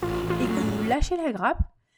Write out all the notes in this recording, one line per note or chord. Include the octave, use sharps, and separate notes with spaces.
A1 F4
A1
F4
F#3
C#4
A2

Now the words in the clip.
et que vous lâchez la grappe,